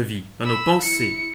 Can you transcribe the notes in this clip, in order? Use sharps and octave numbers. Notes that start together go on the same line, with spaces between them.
B5 E6
E4 C#7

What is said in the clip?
vie, dans nos pensées